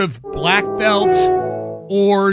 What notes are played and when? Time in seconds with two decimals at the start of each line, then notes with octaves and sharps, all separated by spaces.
0.24 F#2 D3 G4
0.61 G#2 E3
0.99 E2 C#3 E3 F#4
1.37 A2 E3